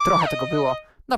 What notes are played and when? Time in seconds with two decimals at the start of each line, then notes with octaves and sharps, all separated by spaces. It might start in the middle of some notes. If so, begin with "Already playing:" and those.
Already playing: D6
0.27 D#5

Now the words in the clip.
Trochę tego było, na